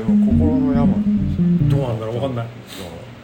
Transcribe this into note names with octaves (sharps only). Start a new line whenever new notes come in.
G#3
F1 F2 D3 A#3
D4
C4
F1 F2 D3 A#3
G3
G#3
G#3
F1 F2 D3 G3
F3
A#1 A#2 D3